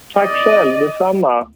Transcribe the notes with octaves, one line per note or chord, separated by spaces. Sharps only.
D5 D#5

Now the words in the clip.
Tack själv, detsamma.